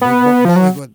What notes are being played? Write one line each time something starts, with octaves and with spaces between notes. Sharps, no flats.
B3
F3
F#3